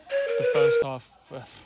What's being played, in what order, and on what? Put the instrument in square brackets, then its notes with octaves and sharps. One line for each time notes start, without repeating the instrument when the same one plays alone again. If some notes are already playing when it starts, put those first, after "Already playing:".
[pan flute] C#5
A#4
B4
A#4